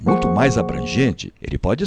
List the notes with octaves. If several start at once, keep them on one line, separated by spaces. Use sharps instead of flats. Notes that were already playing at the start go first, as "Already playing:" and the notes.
F3 A#3 G#4 C5 F#5 C#6